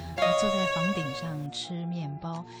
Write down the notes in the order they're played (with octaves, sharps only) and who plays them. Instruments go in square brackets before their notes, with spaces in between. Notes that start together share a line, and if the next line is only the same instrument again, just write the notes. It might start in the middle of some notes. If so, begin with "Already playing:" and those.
[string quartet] C#5 [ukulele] D#5 F5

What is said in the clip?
啊，坐在房顶上吃面包。